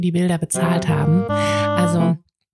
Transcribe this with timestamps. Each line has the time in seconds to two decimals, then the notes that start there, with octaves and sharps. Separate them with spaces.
0.55 C3 F#3
0.88 G#2 A#3
1.29 G#2 D4
1.99 C3 E3 A3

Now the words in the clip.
die Bilder bezahlt haben. Also